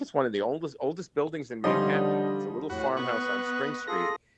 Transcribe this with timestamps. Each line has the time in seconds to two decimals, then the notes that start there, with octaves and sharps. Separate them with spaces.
1.64 D3 F3 G3 C#4 D#4 D#5 C6
2.70 A2 F#4 B5
2.96 B3 D#5 C#6 F#6
3.87 F4 G#4 A4 A#6